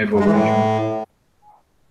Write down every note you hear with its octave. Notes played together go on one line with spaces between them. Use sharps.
G2
G#3
E3
A2